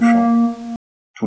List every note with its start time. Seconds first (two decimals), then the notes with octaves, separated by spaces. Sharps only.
0.01 A#3